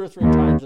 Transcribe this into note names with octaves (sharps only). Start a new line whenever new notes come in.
D#2